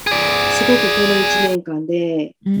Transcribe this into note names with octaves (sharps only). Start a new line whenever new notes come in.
G#4 D5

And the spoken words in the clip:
すごくこの1年間で